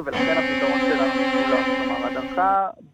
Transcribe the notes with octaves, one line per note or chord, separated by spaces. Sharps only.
C4 C#4